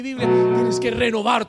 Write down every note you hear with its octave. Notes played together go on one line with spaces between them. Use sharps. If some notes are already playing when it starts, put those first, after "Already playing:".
B2 F#3 A3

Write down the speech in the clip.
Biblia. Tienes que renovar